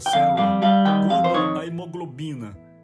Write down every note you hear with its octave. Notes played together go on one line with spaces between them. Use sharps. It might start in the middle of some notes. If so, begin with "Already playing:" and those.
G5
F2 F5
G3 F5
G3 F5
D#3 G5
F2 F5
C5
D#3 C#5